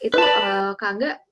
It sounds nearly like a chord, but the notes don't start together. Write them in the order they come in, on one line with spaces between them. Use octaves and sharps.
B4 A5 B5 D5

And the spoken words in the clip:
Itu uh, kak enggak